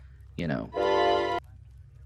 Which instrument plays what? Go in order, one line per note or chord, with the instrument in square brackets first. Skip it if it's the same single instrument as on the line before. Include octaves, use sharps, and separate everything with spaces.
[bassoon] G2 [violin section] F4 A4 B5